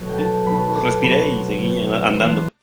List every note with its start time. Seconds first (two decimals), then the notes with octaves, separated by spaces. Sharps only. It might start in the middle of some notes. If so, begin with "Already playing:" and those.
Already playing: B2 F#3 A3
0.09 G5
0.18 A5
0.46 B2 F#3 A3 B5
0.75 D6
1.03 B2 F#3 C4 B5
1.58 B2 F#3 C4
2.17 E3 B3 D4 C6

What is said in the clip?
Sí, no, no, respiré y seguí andando.